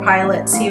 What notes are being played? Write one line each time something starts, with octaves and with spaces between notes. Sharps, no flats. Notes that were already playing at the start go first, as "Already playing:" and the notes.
Already playing: A1 G3
A1
A2 F5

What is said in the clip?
pilots. He